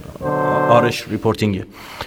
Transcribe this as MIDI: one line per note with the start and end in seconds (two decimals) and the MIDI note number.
0.22 0.88 47
0.22 0.88 50
0.22 0.88 54
0.22 0.88 72